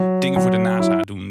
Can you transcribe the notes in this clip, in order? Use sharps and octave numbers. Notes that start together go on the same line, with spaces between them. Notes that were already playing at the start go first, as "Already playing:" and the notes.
Already playing: F#3
F#3
E4